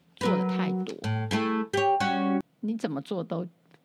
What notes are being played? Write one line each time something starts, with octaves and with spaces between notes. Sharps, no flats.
F#3 A#4 B4
A2
A3 E4 G#4
G4 C#5
G3 C#4 F#4